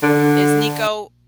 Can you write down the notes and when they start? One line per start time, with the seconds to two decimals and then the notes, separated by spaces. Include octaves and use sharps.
0.03 D3